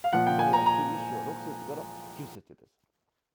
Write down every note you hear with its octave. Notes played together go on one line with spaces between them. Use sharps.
F5
A#2 F3 F#5
G5
G#5
A#5
A#5